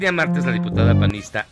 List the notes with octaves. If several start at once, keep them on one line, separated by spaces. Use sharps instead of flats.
F3
G1